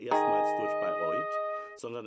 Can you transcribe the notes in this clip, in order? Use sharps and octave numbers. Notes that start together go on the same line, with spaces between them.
D#3 G#4 D#5